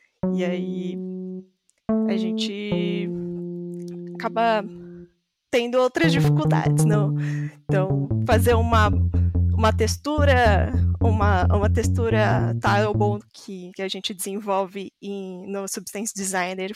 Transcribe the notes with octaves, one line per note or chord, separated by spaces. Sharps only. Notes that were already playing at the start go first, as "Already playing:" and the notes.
F#3
A3
F3
E3
D#3
D3
D#3
D3
D#3
D3
D3
C#3
A2
F#2
F2
F2
F#2
F2
F2
F2
F2
E2
F2
F#2
F2
F2
F2
F#2
A2
B2
A#2
A2
A2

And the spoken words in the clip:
E aí a gente acaba tendo outras dificuldades, não? Então, fazer uma uma textura, uma, uma textura Tilebone que, que a gente desenvolve em, no Substance Designer